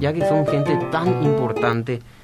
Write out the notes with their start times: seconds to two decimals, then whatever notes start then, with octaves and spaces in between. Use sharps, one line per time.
0.20 G3
0.48 D#5
0.66 F3
0.80 C3
1.06 B2
1.25 A3
1.56 G#4